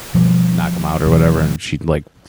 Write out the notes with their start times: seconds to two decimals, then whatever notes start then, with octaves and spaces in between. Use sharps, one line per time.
0.14 B2 F3 G3
1.06 B2 E3 F#3